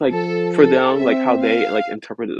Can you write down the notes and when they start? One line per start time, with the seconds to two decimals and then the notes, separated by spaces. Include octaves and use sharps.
0.12 F3 A4
0.56 A4
0.99 C4 E5
1.43 F5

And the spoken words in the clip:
like for them, like how they like interpreted